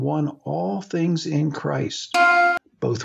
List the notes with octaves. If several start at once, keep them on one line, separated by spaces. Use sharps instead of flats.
F4